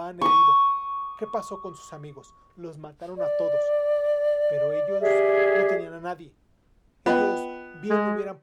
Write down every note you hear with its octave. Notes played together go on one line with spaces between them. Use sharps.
C#6 D#6
D5
G4 G#4 D5 E5
B3 F4 D#5 G5
G#3